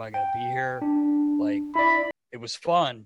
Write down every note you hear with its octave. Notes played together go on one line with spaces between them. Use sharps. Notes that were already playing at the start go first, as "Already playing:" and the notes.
G5
D4
E4 D5 B5